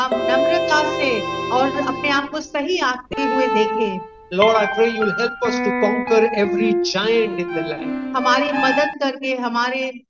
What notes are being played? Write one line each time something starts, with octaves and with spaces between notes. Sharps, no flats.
E2 A#2 G4 C5 E5
A4
C6
G5
F6
B3
G#5
F4
F4
E4 G5
C4 D4
D5
G#5 A5